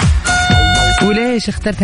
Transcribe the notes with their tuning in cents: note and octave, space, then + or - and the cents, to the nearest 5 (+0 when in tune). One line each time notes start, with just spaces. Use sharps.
F#5 -40